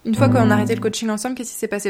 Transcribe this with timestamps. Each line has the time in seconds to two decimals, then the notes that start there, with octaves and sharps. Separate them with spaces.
0.15 A2 G3 B3